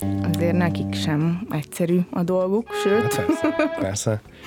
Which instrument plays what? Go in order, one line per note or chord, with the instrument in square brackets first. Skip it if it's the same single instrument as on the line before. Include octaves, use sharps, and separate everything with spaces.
[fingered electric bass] G2
[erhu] G#4
E4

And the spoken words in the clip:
azért nekik sem egyszerű a dolguk, sőt. Hát persze, persze.